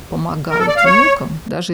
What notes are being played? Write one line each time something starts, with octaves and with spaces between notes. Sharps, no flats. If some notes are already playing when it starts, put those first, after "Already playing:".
A#4
A4
D5
F5
C#5